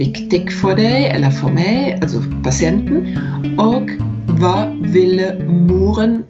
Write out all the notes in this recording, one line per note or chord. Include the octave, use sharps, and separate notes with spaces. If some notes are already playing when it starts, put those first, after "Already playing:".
A3
F#3
C#3
C#3
A3
F#3
F#3
C#3
C#2
B3
F#3
C#3
D4
G#3
A2
A2
D4
G#3
F#3
D3
E2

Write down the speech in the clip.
viktig for deg eller for meg, altså pasienten, og hva ville moren